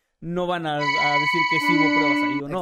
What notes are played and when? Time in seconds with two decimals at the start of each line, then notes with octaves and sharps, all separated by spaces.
0.78 B5 C#7
1.61 D4